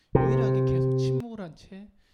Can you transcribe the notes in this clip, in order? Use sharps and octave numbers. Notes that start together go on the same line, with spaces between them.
C3